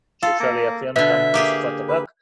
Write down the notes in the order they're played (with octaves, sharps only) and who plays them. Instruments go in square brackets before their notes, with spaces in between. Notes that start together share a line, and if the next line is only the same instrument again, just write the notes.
[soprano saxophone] F4 [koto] A4
[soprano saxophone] A#3
[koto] B2 D3 [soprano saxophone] E5
[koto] A#3 G4 G#4
[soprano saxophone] B4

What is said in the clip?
שאפשר לאפיין אותם כסופת אבק,